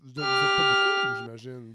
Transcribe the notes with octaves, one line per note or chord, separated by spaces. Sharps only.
G4 F6